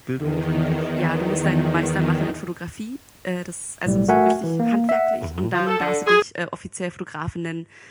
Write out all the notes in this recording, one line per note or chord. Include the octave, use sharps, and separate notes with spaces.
E2 D#3
B1 A2 G3
A3 F#4 A#4 E5 F#5 G#5
E3
A#3
E5 F#5
F3
A4
D3
G#4